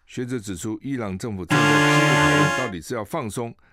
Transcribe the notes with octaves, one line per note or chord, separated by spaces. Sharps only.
D3 C#4 F4